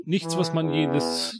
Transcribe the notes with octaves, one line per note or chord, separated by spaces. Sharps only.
E3
E2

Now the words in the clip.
nichts, was man jedes,